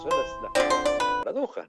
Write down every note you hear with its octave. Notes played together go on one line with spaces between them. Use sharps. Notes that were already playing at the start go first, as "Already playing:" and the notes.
Already playing: E3
C5
D3 F3 C4 D5
C5
D5
B4